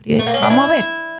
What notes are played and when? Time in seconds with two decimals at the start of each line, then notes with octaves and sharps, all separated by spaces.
0.19 A3
0.27 A#3
0.34 C#4
0.43 D4
0.50 E4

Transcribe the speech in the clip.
vamos a ver.